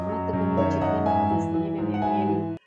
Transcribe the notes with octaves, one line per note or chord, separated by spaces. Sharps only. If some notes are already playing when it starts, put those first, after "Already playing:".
Already playing: F#2 D#5
F#3
F#2
D#3 C#5 E5
E5
F#2 D#5 F#5
G#2 E5 G#5
E3
E3
G#2
F#5
G#2 E5 G#5
E3